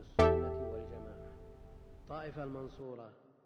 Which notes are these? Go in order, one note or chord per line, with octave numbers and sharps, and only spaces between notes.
E2 G4 A4 E5